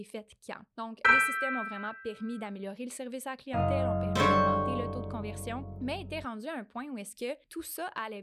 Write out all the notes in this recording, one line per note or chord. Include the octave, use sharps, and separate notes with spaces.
E6 G6 B6 D7
F#1 D#5 F5
D3 G3 C4 C5 C#5